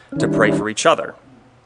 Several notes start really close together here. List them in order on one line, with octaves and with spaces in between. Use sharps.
C#4 D#3 E4 G3 D4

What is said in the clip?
to pray for each other.